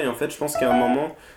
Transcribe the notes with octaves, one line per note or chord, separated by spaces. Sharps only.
E5
F#5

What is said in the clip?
et en fait, je pense qu'à un moment,